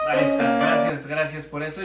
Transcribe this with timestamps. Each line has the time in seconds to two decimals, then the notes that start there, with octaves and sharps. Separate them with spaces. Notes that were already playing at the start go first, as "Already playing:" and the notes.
Already playing: D#5
0.13 C4
0.17 C#4
0.40 A#3
0.61 D5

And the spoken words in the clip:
Ahí está, gracias, gracias por eso.